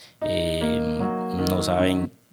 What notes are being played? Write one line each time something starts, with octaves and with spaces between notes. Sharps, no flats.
D#4
A#3
F#3
D#3
F#2